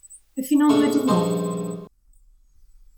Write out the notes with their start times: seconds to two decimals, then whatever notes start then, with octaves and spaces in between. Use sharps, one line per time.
0.69 A2 C#3 A3 A#3 C#4 D#4
1.08 A#1 G2 C#3 C5 D#5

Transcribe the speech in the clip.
afinal não é tudo mal.